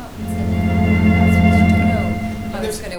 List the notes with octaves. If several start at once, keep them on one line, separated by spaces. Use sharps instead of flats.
F2 G#2 A3 F5